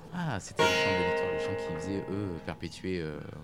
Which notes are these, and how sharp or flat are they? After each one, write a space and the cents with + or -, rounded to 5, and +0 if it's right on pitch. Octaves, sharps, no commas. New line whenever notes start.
G#3 +20 C4 +25 A#4 +0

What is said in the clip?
Ah, c'était le chant de la victoire, le chant qu'ils faisaient eux perpétuer euh,